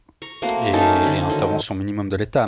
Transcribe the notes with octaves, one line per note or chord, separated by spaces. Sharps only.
A#5 C#6
A3 A#3 C4 F#4
C#4 D#4 A4
D3 C4
D#3 F#3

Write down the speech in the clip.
et, intervention minimum de l'État.